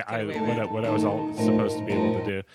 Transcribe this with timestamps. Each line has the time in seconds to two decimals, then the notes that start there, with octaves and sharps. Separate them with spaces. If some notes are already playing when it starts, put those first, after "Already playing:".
0.32 D#3 A3 D#4 A4
0.84 D#3 A3 D#4 A4
1.37 A2 F3 A3 D#4 A#4
1.90 A2 F3 A3 D#4 A#4